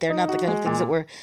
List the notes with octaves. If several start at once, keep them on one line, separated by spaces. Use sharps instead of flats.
D#4
F#4
G#3
A#2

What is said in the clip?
They're not the kind of things that were